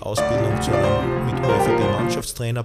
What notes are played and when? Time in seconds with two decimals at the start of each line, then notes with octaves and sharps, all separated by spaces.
0.17 D2 D5
0.34 C3 F3
0.50 D2
0.67 C3 F3
0.73 D5
0.83 D2 C5
0.99 C3 F3
1.16 D2
1.32 C3 F3
1.43 C5
1.48 C2 A#4
1.59 G4
1.65 A#2 F3 A#4
1.81 C2 C5
1.98 A#2 F3